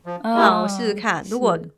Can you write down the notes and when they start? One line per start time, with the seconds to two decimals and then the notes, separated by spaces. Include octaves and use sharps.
0.06 F3
0.34 G#3 E4 G4 A#4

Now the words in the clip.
哦、好，我试试看，如果。